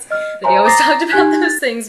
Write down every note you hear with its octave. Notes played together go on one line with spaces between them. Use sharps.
D#5 F6
C5 C#5 E5 G#5 A#5 C6
A#5 D6 D#6 A6 A#6 C7
D#4 G4 G#5 F#6 G#6 B6
A6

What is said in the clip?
sense that he always talked about those things.